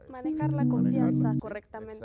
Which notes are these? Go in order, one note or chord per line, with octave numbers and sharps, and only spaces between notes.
D#4
C#3
B3
F#3
D#4
C#3